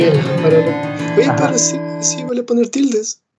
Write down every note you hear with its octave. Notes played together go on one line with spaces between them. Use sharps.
D#3 F3
E3 F#3
D#3 F3
D3 E3
D3
D3
D#3
D3 E3